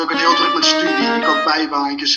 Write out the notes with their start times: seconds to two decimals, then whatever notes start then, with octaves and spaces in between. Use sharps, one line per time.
0.14 C#4
0.32 D5
0.63 D#4
0.87 G4
1.01 A#3
1.23 D#5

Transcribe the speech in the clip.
ook het heel druk met studie. Ik had bijbaantjes,